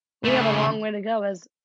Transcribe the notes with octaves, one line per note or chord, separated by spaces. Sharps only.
C#3 A3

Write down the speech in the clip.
we have a long way to go as